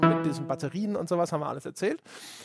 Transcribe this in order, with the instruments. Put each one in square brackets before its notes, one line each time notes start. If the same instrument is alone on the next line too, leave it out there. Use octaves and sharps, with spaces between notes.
[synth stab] E3